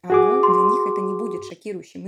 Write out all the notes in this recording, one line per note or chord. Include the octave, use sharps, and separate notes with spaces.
F#4 G#4 D6
C6